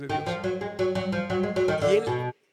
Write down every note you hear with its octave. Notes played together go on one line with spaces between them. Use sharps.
D#3
F3
F#3
G#3
F#3
F#3
F3
F#3
G#3
F#3
D#3
D3
B2